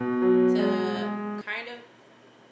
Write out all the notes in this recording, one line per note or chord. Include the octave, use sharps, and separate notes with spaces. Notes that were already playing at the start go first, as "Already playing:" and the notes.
Already playing: B2
F#3
G#3
G#3